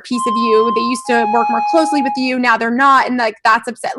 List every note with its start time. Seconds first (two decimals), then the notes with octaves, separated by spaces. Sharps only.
0.13 C6
1.06 G#5